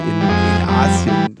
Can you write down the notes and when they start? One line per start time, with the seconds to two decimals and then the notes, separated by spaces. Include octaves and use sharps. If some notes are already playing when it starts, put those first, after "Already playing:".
Already playing: E3
0.21 G3
0.29 F2 G#3
0.68 F2 G3
1.07 E3 G3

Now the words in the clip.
in, in Asien,